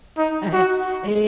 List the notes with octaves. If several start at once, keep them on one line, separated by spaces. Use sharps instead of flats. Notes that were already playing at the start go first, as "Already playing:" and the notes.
D#4
F#4